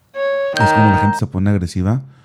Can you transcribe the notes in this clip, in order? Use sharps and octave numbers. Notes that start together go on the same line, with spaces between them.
C#5
D#3 A#5 G6